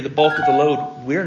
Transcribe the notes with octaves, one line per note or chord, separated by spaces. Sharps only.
G5
F6
G#6
F#6
F#5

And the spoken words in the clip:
the bulk of the load. We're